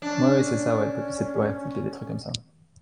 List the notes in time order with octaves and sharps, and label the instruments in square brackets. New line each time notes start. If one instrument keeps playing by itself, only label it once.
[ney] C#4 [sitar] D4